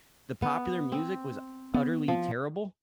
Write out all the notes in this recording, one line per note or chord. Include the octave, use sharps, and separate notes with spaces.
B3
C4
B3
F3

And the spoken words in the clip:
The popular music was utterly terrible.